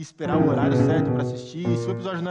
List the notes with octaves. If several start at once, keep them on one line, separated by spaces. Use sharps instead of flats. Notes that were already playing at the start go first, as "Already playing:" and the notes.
F3
D#3
C#3
B2
C#3
B2
C#3
D#3
C#3
B2
A#2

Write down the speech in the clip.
esperar o horário certo para assistir, e se o episódio não